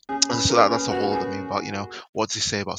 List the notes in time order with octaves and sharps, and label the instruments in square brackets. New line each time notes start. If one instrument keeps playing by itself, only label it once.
[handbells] C#4 [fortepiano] G#4
[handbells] C#4 [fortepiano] B4
[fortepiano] A#4 [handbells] B4
[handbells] C#4 [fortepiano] G#4
[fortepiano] F#4 [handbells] B4
[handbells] C#4 [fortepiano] G#4